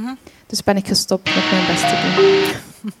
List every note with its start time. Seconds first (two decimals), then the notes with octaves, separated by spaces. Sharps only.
1.27 D#3 F#3
1.83 F5
2.17 G4